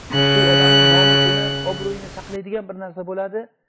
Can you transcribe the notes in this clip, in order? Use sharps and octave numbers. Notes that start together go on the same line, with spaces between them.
C#3 F#6